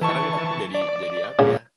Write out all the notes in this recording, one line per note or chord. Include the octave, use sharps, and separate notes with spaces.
E3 A5 C#6
D5
A#2 C#3